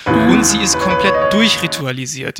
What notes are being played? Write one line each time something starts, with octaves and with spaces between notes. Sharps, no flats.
D#2 C#3 E3 B4
B4
C#5
B4
C#5
D#5
C#5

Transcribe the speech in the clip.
Ah. Und sie ist komplett durchritualisiert.